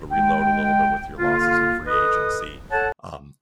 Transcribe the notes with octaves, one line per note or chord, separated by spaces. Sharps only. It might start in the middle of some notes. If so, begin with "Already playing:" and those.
G#3 G5
D3 A#3 F4
A4 B4 D#5 D#6
A4 C#5 F#5 A5